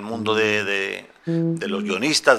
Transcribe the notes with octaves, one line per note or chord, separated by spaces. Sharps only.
G#2
E3
G#3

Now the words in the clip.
mundo de, de, los guionistas,